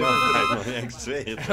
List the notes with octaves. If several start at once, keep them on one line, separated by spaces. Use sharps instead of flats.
C6 D#6 E6